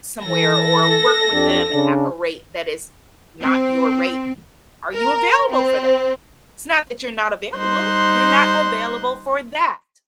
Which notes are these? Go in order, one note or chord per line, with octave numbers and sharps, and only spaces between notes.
E3 A4 A#6
F2 D4 G4
C#3 D4
C4
A#4
C4
G3 D#4 C5 C6 F#6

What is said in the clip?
somewhere or work with them at a rate that is not your rate, Are you available for that? It's not that you're not available, you're not available for that.